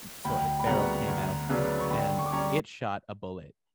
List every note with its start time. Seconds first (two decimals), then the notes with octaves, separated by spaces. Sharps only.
0.25 D2 G5 B5
0.59 B5
0.66 C#3 G3 B3 F#4 F#5 A#5
1.07 D2
1.49 C#3 F#3 B3 D4
1.80 C#6
1.90 D3 G5 B5
2.18 C#6
2.26 D6
2.32 G3 C#4 A#5 C#6